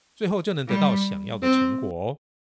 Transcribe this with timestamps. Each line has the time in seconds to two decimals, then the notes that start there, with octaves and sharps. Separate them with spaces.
0.68 G3
1.42 C4